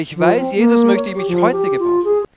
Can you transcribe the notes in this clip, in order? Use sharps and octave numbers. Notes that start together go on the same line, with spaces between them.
F3
C4
A#3
C#5
G4
F3
G4
F4
G#4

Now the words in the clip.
ich weiß, Jesus möchte ich mich heute gebrauchen,